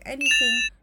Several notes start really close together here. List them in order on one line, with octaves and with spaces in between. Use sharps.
E7 F7 A6